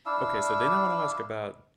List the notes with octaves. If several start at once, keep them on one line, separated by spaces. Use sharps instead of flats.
D4 E4 F5 E6